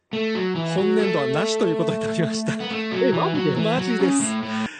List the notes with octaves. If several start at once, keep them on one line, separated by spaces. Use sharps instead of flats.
A3
F#3
E3
F#3
A3
B3
A3
F#3
E3
F#3
E3
F#3
C#3
A2
A2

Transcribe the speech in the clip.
本年度はなしということになりました。え、マジで？マジです。